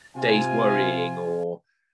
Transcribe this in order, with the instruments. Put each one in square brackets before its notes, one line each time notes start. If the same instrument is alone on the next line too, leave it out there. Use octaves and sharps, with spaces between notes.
[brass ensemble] C3 F4 G#5